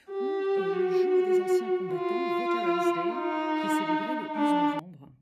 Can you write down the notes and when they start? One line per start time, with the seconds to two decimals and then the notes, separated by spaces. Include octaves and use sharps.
0.11 G4
0.73 F#4
1.93 F4
3.13 D#4
4.35 D4